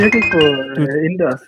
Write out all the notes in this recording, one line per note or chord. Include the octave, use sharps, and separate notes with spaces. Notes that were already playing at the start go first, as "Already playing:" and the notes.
D#7
C7
D#7
G6
F7